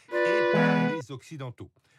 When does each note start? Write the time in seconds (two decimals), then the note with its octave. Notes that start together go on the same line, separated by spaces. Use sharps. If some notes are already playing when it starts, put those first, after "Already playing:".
0.12 F4 B4 D5
0.53 E3 G#3 B3